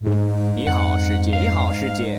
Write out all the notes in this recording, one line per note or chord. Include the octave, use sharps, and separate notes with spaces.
G#2
F2 F#5
F5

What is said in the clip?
你好，世界。你好，世界。